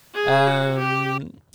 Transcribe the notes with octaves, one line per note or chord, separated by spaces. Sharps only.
G#4
F#4
G4